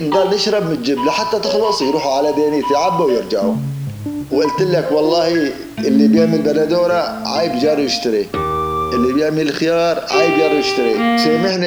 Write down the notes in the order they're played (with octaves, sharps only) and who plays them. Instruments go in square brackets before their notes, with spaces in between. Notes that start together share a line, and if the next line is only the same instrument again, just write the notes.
[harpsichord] G4 [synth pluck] G#5 A#5
[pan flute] B5
C#5
B5
A#5
B5
D5
[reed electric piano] A3
C#3
G#2
D4
C#2
D4
B5
D#3
C5
F4
C5
G#6
[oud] A3
E3
A3
F4
A#3
[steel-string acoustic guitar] D#2 [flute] D6
[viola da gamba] G4
A#3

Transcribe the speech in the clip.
نضل نشرب من الجب لحتى تخلص يروحوا على دينيت يعبوا ويرجعوا. وقلت لك والله اللي بيعمل بندورة عيب جاره يشتري. اللي بيعمل خيار عيب يا يشتري. سامحني